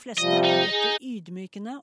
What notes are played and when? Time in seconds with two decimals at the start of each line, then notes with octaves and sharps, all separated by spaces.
0.18 C3 F3 G3 D#5
0.44 D#4
0.71 G#4